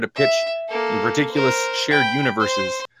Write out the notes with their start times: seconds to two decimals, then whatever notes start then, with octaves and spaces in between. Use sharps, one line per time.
0.16 E5
0.68 A#3 A4
1.32 A#4 C5
1.90 G5 B5
2.39 C5 C6